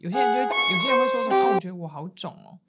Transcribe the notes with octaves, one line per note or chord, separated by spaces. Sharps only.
G#4 F#5
C#6
C5
C4 G4